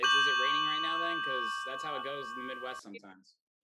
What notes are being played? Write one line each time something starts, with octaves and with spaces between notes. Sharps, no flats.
C#6 D6 G6 F#7